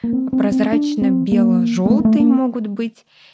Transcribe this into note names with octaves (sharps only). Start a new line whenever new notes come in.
A#3
C4
C4
C4
D4
C4
A#3
A#3
A3
A#3
A3
A#3